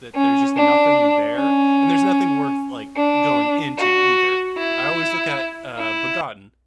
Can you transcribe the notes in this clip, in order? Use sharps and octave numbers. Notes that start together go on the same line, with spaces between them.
C#4
D4
C#4
D4
F#4
E4
E4